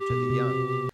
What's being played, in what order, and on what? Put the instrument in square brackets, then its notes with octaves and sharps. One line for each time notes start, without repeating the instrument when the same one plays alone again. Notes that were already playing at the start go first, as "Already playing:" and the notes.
Already playing: [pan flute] G4
[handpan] B2
C3